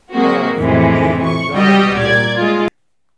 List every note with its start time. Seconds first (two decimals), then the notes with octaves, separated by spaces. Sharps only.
0.11 F#3 G#3 A#3 C4 F#4
0.57 F2 A2 C3 E3 G#3
1.23 C#6
1.53 C#2 G3 F#4 G4 D#5 G5
1.97 A#2 D5 G#6
2.36 G#3 F4